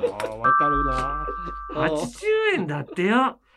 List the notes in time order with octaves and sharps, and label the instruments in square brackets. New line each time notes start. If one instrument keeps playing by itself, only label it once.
[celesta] D6 E6 G6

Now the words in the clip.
わかるな。80円だってよ。